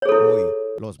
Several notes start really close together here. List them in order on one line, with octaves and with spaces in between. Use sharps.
C#5 G#4 A4 E4